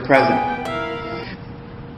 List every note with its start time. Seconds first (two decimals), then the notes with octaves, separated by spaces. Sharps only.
0.14 B3 G#4 G5 D6
0.65 E4 A#4 E5 F5